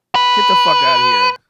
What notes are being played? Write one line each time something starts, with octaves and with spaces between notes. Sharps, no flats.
B4